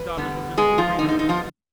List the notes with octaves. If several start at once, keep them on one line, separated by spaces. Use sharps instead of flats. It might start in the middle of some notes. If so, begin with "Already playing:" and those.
Already playing: B4
D3 G3 B3
G#3 G#4
F3 F4
D3 G3 B3 D#4
D#4
D#4
F3 F4